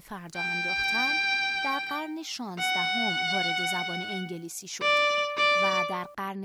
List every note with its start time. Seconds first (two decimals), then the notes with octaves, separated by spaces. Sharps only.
0.36 G5
2.59 F#5
4.82 D5
5.37 D5